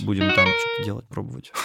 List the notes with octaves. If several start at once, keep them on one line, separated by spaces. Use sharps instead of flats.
D#4
F#4
C#5
A#4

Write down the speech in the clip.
Да, будем там что-то делать, пробовать.